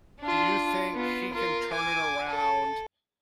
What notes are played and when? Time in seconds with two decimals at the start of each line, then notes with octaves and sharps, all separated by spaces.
0.20 D4 F4
0.94 B3 F4
1.32 F4 A#4
1.73 G#5 D6
2.29 A4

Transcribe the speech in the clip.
Do you think he can turn it around